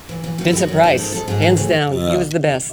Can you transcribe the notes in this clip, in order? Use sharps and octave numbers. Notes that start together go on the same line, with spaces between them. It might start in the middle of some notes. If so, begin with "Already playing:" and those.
E3
E3
D#3 F#4
E4
D#3 G#4
F#4
F#2
D#3
G#2 A4
G#2 A4
G#2 G#4
E3
A2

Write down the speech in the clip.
Vincent Price, hands down, he Uh, was the best.